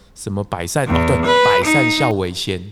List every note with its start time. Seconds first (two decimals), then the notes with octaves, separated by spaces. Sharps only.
0.87 E2
1.26 B4
1.64 D#4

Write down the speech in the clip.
什么百善哦？对，百善孝为先。